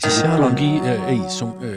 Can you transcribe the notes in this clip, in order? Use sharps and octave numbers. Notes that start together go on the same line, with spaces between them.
D#3 F#3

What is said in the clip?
siis seal on ei, Sung-,